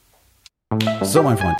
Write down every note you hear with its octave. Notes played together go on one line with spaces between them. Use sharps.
A2
E5
G2
G4
G#5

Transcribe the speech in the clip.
So, mein Freund,